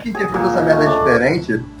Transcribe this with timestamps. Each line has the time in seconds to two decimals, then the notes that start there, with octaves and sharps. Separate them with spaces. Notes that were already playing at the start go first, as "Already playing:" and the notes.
0.15 G#4
0.34 A#2
0.54 D#5
0.73 A3
0.86 D4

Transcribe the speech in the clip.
que interpretou essa merda diferente.